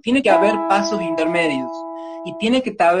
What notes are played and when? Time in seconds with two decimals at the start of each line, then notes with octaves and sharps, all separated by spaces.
0.29 E4 E5 G#5